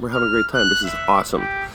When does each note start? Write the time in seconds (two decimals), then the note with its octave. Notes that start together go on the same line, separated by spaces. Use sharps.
0.13 F6
0.54 F#6
0.84 E5
1.38 G4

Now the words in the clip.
We're having a great time. This is awesome."